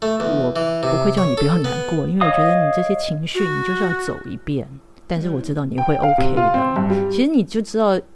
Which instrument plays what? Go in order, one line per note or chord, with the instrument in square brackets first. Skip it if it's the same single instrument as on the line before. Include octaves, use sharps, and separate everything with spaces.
[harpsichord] A3
E2
E3
C3
C#5
A4
B3
[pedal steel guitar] C#5 D#5 F5 D#6
[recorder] F#4
[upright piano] G5
F5
C3
F4
C4
G2
G3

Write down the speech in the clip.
我不会叫你不要难过，因为我觉得你这些情绪你就是要走一遍。但是我知道你会 OK 的。嗯。其实你就知道